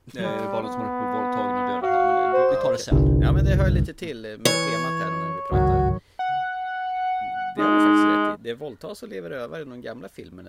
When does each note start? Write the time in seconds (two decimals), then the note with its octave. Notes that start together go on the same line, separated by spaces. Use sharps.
0.23 G3
0.62 B3
1.82 F#4 F5
2.32 C5
2.91 G1 C2 G2
4.45 E3 C#5
5.52 G1 C#2 G#2 D#3 F#3 F#4
6.19 F#5
7.59 G#3 D#4